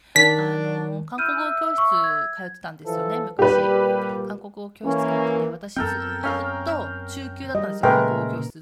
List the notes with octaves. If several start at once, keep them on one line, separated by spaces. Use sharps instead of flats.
D#3 D4 B6
E4 F6 G6 D#7
E5
C#6 E6
G#6
E3 F3 A4
A#2 G3 G4 B4
E3 A#3 C#4
F#2 B3 C4 A4 A#4 G5
C#4 A#4 F5 G5
G3 D#5
A#2 C#3 G#3 A3 A#4 B4 G5